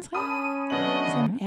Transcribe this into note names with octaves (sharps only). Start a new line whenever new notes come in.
C#4 A5 B5 D#6 D#7
F#3 A3 B3 D4 F#4 D#5 F#7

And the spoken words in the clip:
3, som Ja.